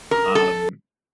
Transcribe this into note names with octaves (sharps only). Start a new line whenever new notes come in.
A#4
A4